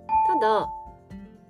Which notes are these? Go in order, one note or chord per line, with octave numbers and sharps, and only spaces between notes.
A5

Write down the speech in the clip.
ただ